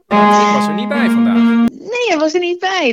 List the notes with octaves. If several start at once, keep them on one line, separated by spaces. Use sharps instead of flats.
G#3
A#3
A#3